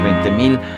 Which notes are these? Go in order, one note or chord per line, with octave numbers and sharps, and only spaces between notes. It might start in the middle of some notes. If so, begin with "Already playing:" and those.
Already playing: F2 F3 G#3 D#4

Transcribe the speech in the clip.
20 mil